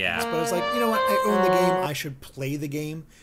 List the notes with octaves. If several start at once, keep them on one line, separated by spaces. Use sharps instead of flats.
A#3
D5
C5
F#3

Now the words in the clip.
Yeah. But it's like, you know what? I own the game. I should play the game